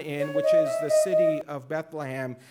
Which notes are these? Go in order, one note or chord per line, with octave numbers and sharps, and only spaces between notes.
C#5
D#5
E5
D#5
D#5